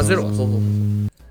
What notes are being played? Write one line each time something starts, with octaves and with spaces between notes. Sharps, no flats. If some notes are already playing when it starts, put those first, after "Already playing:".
G#2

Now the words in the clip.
あ、ゼロか、そうそうそうそ